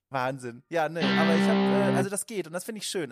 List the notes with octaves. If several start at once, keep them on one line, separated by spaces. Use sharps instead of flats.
C2 G3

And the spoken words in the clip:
Wahnsinn. Ja, nee, aber ich habe, äh, also das geht und das finde ich schön.